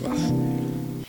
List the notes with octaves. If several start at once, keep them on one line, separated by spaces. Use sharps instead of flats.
B3
D4
E3
A#3
C3